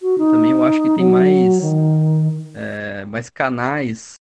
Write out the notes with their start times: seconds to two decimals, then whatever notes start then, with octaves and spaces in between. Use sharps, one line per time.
0.02 F#4
0.18 D#4
0.98 F#3
1.61 D#3